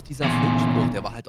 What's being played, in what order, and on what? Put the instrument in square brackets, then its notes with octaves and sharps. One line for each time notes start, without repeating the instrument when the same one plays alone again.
[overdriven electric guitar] E2 A#2